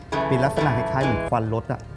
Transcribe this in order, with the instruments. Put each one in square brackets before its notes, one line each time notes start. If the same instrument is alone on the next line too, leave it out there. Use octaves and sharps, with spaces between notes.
[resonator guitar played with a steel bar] F#2 C#3 E3 A3
F#2 C#3 E3 A3
E3 G#3